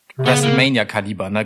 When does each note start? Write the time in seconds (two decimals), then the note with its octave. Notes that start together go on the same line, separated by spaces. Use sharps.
0.19 C3
0.25 C#3 B3
0.43 A#3